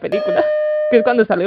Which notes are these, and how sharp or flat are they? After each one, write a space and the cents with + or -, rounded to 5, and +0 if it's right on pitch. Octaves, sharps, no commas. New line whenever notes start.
D#5 -40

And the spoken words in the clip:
película, que es cuando sale